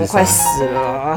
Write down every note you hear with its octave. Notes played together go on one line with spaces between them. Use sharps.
F3 A#5
G#5
A#5
C4
A#5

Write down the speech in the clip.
我快死了。